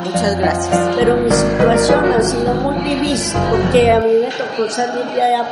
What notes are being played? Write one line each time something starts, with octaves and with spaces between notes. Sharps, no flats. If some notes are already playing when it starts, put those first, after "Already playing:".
Already playing: F3
F2 D5 F5
F3 D#5 F#5
F3 D5 F5
G#1
G#1 A#4 D5
G#1 B4 D#5
A#4 D5
F3 G#4 B4
F#4 A#4
G#1
G#1
F3
G#1
F#1 F4 G#4
F#4
F2